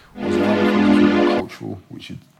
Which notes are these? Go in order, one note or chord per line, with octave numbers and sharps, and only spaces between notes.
G#3 B3 D4 F4